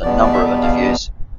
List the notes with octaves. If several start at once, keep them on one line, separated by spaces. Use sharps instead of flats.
E2 B2 G3 B3 D5
D5
E5
F5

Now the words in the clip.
A number of interviews